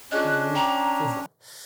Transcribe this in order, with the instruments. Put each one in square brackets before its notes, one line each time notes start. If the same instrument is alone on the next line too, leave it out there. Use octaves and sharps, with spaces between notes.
[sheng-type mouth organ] C#4 D4 [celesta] F4 G#4 D#5 [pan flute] F#6
[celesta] G5 D6 [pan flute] A#5